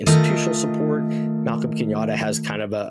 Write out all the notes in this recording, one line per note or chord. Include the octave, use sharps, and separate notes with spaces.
D#3 A3 F4 D#5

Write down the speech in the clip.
institutional support. Malcolm Kenyatta has kind of a,